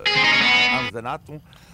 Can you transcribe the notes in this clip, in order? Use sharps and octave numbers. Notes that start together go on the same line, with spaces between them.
G#4
C4
D#4
C#4
B3